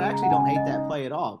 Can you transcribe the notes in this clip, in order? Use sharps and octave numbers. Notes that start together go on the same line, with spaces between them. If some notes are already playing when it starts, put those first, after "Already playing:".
Already playing: C#3 G#3
A#5
F#5
C#3 G#5
D#5
D#4